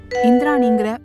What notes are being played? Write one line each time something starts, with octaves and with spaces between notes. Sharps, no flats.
B4 F#5